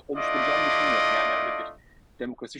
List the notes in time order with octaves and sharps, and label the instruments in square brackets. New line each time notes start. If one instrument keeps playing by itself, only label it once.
[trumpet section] A3 D4 E4 F4 D5 D#5